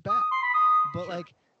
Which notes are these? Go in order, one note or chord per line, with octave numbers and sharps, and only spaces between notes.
D#6
D#6
C6
B5
D#6